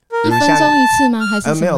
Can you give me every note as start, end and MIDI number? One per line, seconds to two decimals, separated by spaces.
0.12 0.27 70
0.31 1.06 81
1.20 1.38 89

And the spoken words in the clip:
一分钟一次吗？还是、呃、没有？